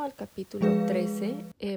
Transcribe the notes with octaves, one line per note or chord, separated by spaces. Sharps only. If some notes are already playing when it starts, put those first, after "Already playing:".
F3 G#3 G#4 B4 F5